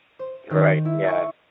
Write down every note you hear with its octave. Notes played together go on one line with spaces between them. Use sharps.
C5
D#3
E4
C#6